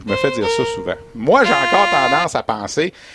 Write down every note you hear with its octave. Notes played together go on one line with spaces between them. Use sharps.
C5
A#4
F4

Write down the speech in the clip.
Je me fais dire ça souvent. Moi, j'ai encore tendance à penser